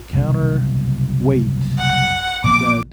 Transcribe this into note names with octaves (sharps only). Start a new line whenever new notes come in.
F#1 C2 B2
F#5
A#2 F3 B3 D6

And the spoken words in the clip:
counter weight that